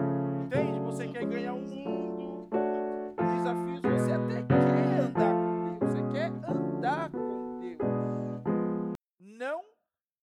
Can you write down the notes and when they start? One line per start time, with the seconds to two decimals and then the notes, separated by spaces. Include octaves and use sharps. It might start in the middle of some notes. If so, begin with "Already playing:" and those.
Already playing: C#3 F3 A3 C#4
0.54 C#3 F#3 A3 D4 G#4
1.20 F3 G#3 C#4
1.85 F#3 A3 D4 F4
2.52 A3 D4 F#4 C#5
3.18 F3 A3 F4 A4
3.84 B2 G#3 B3
4.50 C#3 F#3 B3 D4
5.15 F3 A3 F4 A4 F5
5.81 B2 G#3 C#4 G#4
6.48 D3 F3 A3 C#4 F#4
7.14 B3 F#4 A4
7.80 B2 G#3 D4 G#4 B4
8.46 F3 G#3 B3